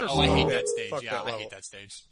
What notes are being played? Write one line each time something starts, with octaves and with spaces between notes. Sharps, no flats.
D#2 D#3 G3 C#4 G4
B4
A#4
G#4
B4
G#4
A#4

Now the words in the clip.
so Oh, I hate that that- stage. fuck Yeah, that I level. hate that stage.